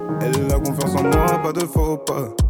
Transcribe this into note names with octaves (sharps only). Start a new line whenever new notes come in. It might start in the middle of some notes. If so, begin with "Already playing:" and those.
Already playing: G#4
D#3
G#2
D#3
F#2 F#4
A#4
D#3 G#4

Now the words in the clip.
Elle a confiance en moi, pas de faux pas.